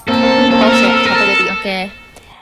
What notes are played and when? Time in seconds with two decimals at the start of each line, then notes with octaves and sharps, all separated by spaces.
0.08 A#3 C4 A4
0.23 A#3 C4
0.37 B3 C#4
0.51 A#3 C4 A4
0.62 A#4
0.72 A4
0.84 A#4
0.94 A4
1.05 A#4
1.15 A4